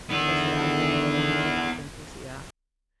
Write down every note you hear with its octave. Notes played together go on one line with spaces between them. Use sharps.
D3 D#3 B3 E4